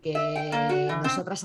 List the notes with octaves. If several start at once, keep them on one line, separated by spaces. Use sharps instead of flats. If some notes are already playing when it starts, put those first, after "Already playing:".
E5
G5
A#3
F#4
E3
C4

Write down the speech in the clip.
que nosotras